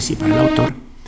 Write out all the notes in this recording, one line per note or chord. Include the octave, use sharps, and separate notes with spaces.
D#4